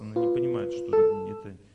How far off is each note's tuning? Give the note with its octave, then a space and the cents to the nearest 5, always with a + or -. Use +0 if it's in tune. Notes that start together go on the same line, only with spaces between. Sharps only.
F4 +0 B4 +0
A4 +0 E6 +10